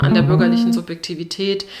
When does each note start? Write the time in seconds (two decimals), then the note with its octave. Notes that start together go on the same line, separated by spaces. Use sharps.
0.02 C#3
0.11 A3
0.20 C#3
0.30 D#3
0.39 A#3